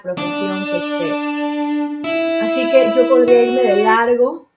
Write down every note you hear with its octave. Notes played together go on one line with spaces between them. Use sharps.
D4
E4
F#4